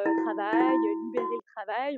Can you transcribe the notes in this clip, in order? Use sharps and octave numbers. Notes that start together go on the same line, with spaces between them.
E4
F#4
E4
F#4
E4
F#4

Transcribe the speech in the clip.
travail, libérer le travail.